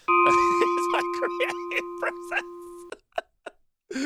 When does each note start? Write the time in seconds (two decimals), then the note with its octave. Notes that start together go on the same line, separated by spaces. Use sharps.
0.08 F4 C6 D#6 D7 D#7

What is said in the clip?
it's my creative process.